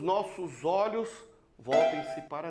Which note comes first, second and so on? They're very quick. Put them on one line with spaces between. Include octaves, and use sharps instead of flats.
E5 F5 G5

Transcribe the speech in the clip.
nossos olhos voltem-se para